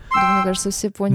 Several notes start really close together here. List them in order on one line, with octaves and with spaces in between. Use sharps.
C6 E6 G5